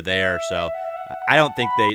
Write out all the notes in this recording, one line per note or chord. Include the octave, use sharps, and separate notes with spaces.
E5
F#5
E5
F#5
F#5
A5
F#5
B5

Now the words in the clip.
there. So I don't think they,